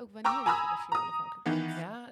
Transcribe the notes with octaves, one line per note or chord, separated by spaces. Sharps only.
G5 A#5 C#6 D6 E6
G#5 A#5 B5 D#6 E6
A#5 D#6
D#3 E3 B3